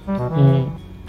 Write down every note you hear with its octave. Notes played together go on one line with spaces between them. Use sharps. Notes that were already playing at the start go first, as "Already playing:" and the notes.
G3
B2
E3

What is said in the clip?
うん。